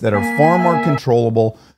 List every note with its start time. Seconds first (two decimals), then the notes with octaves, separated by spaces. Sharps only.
0.14 A#3 G#5 B6
0.58 E5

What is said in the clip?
that are far more controllable.